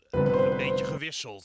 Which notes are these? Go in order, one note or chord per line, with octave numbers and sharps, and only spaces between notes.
F1 F2 D3 G3 B3 B4
B4
C5
B4
B4
C5